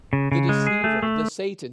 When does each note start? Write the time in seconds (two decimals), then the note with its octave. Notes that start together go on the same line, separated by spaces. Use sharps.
0.13 C#3
0.32 C#3
0.49 G#3
0.67 G#4
0.84 A3
1.03 A3